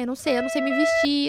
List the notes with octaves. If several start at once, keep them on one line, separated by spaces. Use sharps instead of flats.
E5
E5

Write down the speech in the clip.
eu não sei, eu não sei me vestir,